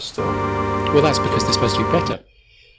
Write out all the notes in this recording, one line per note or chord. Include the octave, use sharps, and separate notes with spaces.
D2 G2 A#3 C5 D5